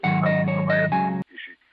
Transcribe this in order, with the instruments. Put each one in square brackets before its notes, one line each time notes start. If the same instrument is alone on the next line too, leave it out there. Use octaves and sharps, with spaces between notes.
[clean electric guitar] G#2 D#3 F#3 F#5
D#5
C#5
D#5
C#2 C#3 F#3 G#5